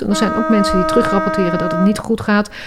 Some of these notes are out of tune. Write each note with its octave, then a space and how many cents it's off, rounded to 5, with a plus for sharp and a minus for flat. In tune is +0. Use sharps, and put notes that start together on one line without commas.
D#4 +25